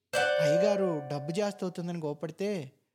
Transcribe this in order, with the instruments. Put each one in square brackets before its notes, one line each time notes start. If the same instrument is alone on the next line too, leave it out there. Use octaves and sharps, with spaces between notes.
[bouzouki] C5 D5 F#5